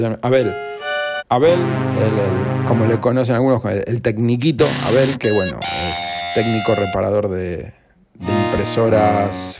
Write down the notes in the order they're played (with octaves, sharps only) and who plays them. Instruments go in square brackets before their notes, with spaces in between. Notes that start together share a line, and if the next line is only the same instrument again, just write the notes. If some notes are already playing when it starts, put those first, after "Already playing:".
[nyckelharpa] G#4 F5
D5 F#5
[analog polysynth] G#2 C3
[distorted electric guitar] C#3 B3
C#5
F5 G5
[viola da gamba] A#2 D#4 F4
F#2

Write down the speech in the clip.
llama Abel. Abel, el, como le conocen algunos, el, el, tecniquito, Abel, que bueno, es técnico reparador de, de, impresoras,